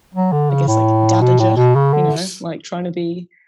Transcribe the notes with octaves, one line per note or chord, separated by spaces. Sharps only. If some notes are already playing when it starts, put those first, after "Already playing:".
F#3
D3
C#3
A2
B2
A2
B2
C#3
D3